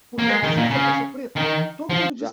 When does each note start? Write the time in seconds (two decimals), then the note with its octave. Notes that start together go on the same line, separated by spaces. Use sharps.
0.19 A#3
0.29 G#3
0.43 D#3
0.57 A#2
0.70 C#3
1.36 D#3
1.89 F3